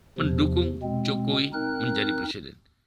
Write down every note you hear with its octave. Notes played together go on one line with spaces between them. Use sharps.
E2 C3 F3
B2 G#3 C4
C4 D#4 A#4 F#6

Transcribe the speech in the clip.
mendukung Jokowi menjadi presiden.